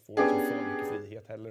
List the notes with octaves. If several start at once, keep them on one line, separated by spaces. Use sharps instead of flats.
B3 C#4 D4 G4 G#4